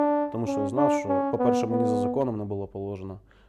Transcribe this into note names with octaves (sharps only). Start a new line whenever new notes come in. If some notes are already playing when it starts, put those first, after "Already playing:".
Already playing: D4
C#4
D4
C#4
B3
B3